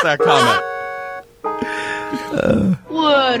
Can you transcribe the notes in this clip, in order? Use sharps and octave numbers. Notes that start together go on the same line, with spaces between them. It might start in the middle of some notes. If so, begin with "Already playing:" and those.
G#4 A#4 C#5 F#5
D#4 G#4 A4 A5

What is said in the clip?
that comment. What,